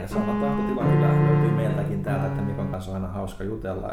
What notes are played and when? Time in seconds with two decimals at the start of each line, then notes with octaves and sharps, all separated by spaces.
0.12 G#3
0.80 D3 F3
2.06 C#3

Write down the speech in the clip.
Ja sama tahtotila kyllä löytyy meiltäkin täältä, että Mikon kanssa on aina hauska jutella.